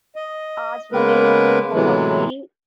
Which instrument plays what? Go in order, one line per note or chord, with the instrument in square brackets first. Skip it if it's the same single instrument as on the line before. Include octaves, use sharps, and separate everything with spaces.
[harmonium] D#5
C#3 G#3 A#3 B3 A#4 B4
A2 C3 E3 F#3 G#3 B3